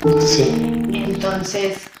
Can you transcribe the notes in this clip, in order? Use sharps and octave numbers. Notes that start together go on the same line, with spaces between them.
D#3 A4
A#3
G3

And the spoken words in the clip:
Sí. Entonces,